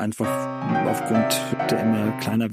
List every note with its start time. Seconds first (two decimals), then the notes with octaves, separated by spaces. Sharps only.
0.24 C3 C#5 D#5
0.62 G#5
0.69 D#3 F#3
0.75 G5
0.88 F#5
1.01 F5
1.14 C3 D5 E5
1.59 D#3 F#3 E5 F#5
2.04 C3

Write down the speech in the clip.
einfach aufgrund der immer kleiner